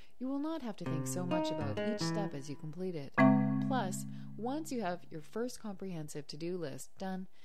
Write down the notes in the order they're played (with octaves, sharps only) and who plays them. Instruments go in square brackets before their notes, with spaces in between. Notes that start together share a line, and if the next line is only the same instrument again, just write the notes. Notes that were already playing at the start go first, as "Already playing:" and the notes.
[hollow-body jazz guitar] C3
D#4
G#2
G#3
E3
[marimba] C#3 G#3 C4 E5 C#6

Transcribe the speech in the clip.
you will not have to think so much about each step as you complete it. Plus, once you have your first comprehensive to do list done,